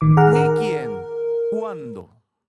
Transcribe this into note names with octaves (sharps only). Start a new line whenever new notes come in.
G#1 A2 D#3 D6
G#4 F#5 A#5 F6
A#4